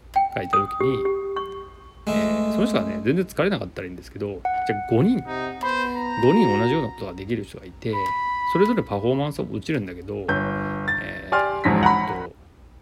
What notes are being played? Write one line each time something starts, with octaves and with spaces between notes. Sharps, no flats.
G5
D#6
G4
G4
C#6
G#3 A3
F#5
C3 D#4
B3 C5 B5
A#5
F#4
B5
G1 C#5 G6
A6
G4 D5 G#5 C6 F6
E1 F2 G#2 A#6 B6
F#5 A#5 B5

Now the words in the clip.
がいた時に、えーその人がね全然疲れなかったらいいんですけどじゃあ5人 5人同じようなことができる人がいて それぞれパフォーマンスを落ちるんだけどえー、っと